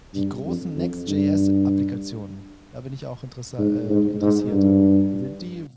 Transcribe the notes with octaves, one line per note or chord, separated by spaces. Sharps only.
G2
F2
F2
G2
G#2
G#2
G#2
G2